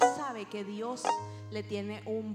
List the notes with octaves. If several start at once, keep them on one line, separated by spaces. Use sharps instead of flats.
C#4 B4 F#5
G#3 G#5 A#5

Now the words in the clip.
sabe que Dios le tiene un